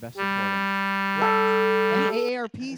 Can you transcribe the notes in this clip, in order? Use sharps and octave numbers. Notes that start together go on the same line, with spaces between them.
G3
A4